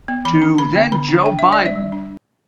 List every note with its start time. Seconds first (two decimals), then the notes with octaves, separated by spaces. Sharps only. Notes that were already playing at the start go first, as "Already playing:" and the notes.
0.08 B3
0.25 E3 B5
0.42 D4
0.58 D3 B5
0.76 B3
0.92 D3 B5
1.09 D4
1.25 D4 G5
1.39 D4 E5
1.52 D5
1.59 G3
1.66 E5
1.76 G3
1.92 D4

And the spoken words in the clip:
to then Joe Biden